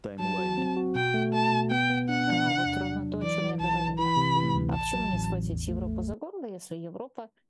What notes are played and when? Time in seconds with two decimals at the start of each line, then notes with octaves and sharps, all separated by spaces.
0.20 F#3 A5
0.38 F#4
0.58 C4
0.77 F#4
0.95 B2 G5
1.14 A3
1.33 A3 A5
1.52 B2
1.71 B3 G5
1.90 B3
2.09 D4 F#5
2.28 D4
2.47 C3
2.66 E2
2.85 F#3
3.04 F#3
3.23 E3 D5
3.42 E3
3.60 B1 A5
3.79 E3
3.98 E3 B5
4.17 C3
4.36 E3
4.55 D2
4.74 A1 A5
4.93 F#3
5.12 A1
5.31 A1
5.50 E2
5.69 A3
5.87 A3